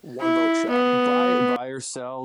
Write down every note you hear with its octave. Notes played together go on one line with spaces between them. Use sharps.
E4
B3